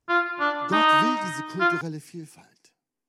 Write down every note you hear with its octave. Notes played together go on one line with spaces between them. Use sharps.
F4
D4
D#4
F4